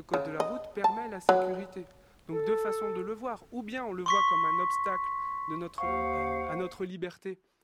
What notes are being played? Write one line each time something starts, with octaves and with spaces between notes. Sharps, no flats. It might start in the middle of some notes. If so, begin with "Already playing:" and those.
C#3
D#5
A5
F#3
A4
C6 C#6 B6
D#2 C5 F5 F#5 C#6